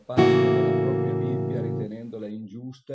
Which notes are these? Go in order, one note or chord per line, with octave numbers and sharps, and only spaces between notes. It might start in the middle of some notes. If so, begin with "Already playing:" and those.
A2 C#3 E3 A#3 F#4